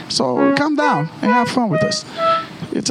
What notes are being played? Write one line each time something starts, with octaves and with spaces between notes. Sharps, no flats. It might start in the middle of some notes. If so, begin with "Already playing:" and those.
C#4
B4
B4
D#5
E5